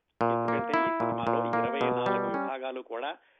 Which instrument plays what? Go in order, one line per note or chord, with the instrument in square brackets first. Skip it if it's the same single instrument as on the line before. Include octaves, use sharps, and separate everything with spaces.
[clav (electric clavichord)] A#2
A#3
E4
A#2
A#2
A#3
B2
G3
C#4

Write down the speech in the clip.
ఎందుకంటే ఈ సినిమాలో ఇరవై నాలుగు విభాగాలు కూడా